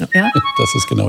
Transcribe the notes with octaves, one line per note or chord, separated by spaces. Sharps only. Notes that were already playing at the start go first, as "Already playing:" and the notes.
A#6
G#5
E6
C#6
C#6